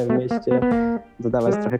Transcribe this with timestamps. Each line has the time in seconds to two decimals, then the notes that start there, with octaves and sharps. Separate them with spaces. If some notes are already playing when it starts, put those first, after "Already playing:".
0.10 A3
0.31 A#3
0.51 B3
0.62 B3
0.71 A#3
1.47 G3
1.53 G#3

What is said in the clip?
w mieście, dodawać trochę